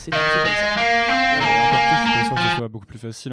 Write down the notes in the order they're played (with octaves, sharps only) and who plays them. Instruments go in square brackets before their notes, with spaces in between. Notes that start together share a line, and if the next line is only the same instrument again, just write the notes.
[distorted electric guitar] D#3 [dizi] D#5 F5
[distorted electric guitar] G#3
[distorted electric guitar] A#3 [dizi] F5
[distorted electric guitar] C4
[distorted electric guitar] A#3 [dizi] A#5
[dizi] G#5
[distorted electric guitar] A#3
[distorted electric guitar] A#3 [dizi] G#5 A#5
[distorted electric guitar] F3